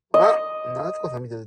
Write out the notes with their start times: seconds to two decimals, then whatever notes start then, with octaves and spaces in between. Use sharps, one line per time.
0.14 D#5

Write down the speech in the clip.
あ夏子さん見てる。